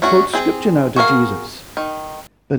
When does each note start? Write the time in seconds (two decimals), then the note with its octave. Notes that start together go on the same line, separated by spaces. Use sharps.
0.02 A3 C#4 D4 F#4
0.34 C4 G#4
0.96 F#4 G#4 A#4 F5
1.77 D#3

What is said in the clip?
quotes scripture now to Jesus. But